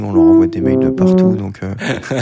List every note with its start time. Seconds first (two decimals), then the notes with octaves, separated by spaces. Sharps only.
0.15 E4
0.62 C3
0.98 F#3